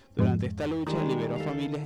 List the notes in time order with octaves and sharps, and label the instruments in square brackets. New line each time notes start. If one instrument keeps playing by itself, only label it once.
[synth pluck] F2 G#2 G#3
[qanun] D#3 G3 G#3 [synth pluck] D#4
[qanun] A4 F5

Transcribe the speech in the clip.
Durante esta lucha liberó a familias